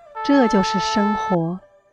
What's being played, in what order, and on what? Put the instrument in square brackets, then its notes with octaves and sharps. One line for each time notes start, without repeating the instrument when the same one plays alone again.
[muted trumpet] A4